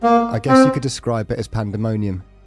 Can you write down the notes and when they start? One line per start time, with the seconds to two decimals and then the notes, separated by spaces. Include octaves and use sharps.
0.03 A#3
0.49 C4